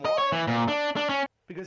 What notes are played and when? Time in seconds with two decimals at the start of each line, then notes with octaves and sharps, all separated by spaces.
0.05 D#5
0.18 C#5
0.32 E3
0.47 A#2
0.68 D4
0.96 D4
1.09 C#4